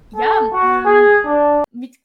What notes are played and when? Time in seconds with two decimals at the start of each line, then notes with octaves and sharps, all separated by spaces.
0.16 A4
0.53 F#4
0.85 G#4
1.25 D4